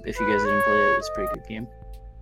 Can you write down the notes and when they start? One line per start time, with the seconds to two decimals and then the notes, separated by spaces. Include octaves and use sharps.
0.18 B4
0.46 C#5
1.03 D#5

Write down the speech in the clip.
If you guys didn't play it, it was a pretty good game.